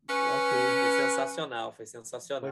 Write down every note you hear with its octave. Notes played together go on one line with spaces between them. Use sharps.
C#4 B4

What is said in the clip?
Ok. Foi sensacional, foi sensacional.